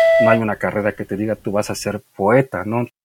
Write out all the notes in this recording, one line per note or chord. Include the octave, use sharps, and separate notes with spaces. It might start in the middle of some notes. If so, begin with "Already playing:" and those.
Already playing: E5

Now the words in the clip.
No hay una carrera que te diga tú vas a ser poeta, ¿no?